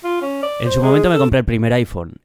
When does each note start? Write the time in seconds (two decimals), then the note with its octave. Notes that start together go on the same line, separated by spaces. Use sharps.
0.04 F4
0.22 C#4
0.43 D5
0.66 C5
0.82 G#3
1.13 A4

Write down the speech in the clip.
En su momento me compré el primer iPhone.